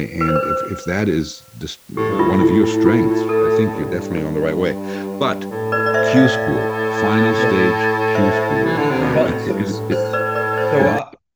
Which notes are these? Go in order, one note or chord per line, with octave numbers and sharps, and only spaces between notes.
B4
C5
B4
A2 G4
G2
F4
A2
E4
E4
F4
A4
G2
A2
B4 D5
D5
C5 E5
E5
D5 F5
C5 E5
E3
D3
C3
B2
A2
G2
A2
C5
B4 D5
B4 D5
C5
D4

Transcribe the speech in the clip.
And if if that is this one of your strengths, I think you're definitely on the right way. But Q school, final Yeah. stage Q school. Um, well, so, it- it- so I,